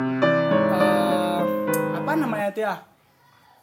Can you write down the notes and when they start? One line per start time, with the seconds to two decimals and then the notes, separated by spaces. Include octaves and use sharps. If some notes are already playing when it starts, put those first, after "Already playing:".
Already playing: C3
0.22 E3 D5
0.51 G#2 C#5
0.80 G#2 D5
1.10 G#2 C#5
1.39 G#2 C5
1.67 D#3 B4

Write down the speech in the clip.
eh apa namanya itu ya